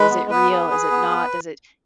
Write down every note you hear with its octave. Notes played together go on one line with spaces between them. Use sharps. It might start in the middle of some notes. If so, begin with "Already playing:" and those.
Already playing: G#3 B4
B3
B3 B4
G#4
G#4
B3
B3